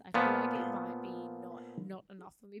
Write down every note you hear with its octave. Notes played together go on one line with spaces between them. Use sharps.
A#2 F3 B3